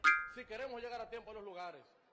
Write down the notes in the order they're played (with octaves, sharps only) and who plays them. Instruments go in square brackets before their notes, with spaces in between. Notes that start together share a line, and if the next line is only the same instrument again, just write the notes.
[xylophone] D#6 F6 G6 G#6 C7 D7